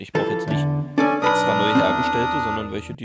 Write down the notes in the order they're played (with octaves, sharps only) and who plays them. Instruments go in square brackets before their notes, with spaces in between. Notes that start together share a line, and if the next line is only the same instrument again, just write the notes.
[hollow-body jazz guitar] E3 F3 A4
E2 D3
[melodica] C#4 G#5 [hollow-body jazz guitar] D4 A4 D5
[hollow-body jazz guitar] B1 B4 B5 [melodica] D4 A#4 D#6
[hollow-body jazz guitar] E2 G#2 C4